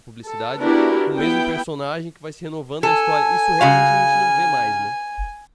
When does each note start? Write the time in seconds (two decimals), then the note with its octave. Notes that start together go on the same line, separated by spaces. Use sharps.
0.24 A4
0.60 B3 D4 E4 F#4 G4 A#4
1.18 B3 E4 G5
2.83 A4 G#5
3.61 C#3 F#4 F5